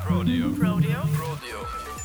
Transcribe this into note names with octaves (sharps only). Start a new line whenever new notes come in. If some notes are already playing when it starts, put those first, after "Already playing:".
Already playing: F#2
F3
B3
D4
F3
D3
D3